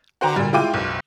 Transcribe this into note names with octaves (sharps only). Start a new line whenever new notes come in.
F#4 C5 G5 A#5
A#2 G3
G#3 E4 F4 G5 D6 D#7
F#1 B1